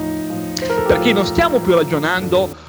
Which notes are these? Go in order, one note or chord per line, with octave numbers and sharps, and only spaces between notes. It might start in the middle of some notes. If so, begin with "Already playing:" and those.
Already playing: A2 F3 D#4
A2 F3
C5
A#4
A4
G4
A2 F3 F4
A2 F3
F2 D3 F3 A4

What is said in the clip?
Perché non stiamo più ragionando